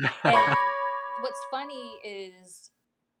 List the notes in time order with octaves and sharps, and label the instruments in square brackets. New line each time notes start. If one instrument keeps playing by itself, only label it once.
[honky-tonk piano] C#5 B5 D6 G#6 A#6 C#7